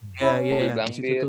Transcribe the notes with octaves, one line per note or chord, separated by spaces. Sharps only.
C#4 E4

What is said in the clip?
iya, iya, mobil iya, blampir.